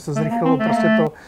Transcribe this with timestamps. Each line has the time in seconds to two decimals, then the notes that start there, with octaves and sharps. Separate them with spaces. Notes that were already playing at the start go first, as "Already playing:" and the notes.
0.16 A3
0.31 A#3
0.45 C4
0.59 A3
0.68 A#3
0.76 A3